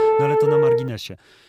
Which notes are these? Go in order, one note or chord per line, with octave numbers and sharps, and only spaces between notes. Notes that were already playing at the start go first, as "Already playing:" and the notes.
Already playing: A4
A#4